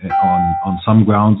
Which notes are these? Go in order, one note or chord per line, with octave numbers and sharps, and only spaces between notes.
G5 E6 F6 B6